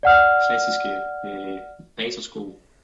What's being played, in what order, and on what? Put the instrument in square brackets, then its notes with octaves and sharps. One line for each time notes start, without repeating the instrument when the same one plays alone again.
[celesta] D5 F#5 F6